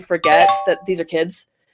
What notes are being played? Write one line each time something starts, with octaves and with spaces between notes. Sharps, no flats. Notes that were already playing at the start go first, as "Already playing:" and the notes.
D6
D5
G5
C#6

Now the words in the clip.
forget that these are kids